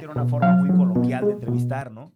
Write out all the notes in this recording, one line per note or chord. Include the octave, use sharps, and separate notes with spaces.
B2
F#3 F5
F#3
B2
G#3
B2